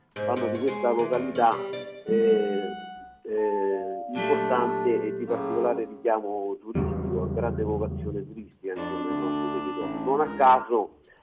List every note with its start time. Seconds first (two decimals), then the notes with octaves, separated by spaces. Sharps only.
0.16 G#2
0.36 G#2
0.55 C#5
0.68 G#3
0.99 E3
1.13 E2
1.35 C#4
1.52 G3
1.73 D5
2.08 F#3 G#3 F#5
3.37 A5
3.70 D5 F5
4.15 A#2 F#3 A3 D4 G4
5.27 A2 A#3 C#4 G#4
6.75 E2 C#3 F#3 G3
8.76 F2 D4
9.09 D2
9.80 A1
10.25 C#2 A#4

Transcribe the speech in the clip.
fanno di questa località eh, eh, importante e di particolare richiamo turistico, grande vocazione turistica insomma, nel nostro territorio. Non a caso